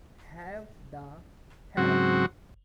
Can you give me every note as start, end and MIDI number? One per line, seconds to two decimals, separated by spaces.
1.77 2.26 44
1.77 2.26 49
1.77 2.26 54
1.77 2.26 60
1.77 2.26 66